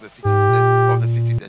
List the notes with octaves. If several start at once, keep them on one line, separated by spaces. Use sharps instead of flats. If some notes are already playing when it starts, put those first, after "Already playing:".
G#2 G4
A#2